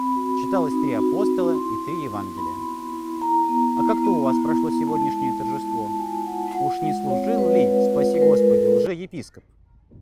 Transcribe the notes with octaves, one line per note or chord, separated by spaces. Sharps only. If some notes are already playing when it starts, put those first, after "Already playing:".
Already playing: C4 B5
F#4
C4
D#4
F#4
C4
E4 C6
E4
B3
E4 B5
B3
E4
E4 A#5
B3
E4
B3
E4
E4
G#3 A5
G#3
F4
G#3 A5
F4 G#5
F4 F#5
F4 F#5
G#3
C4 C#5
G#3 B4
G#3
F4
B4
G#3 A#4
G#3 A4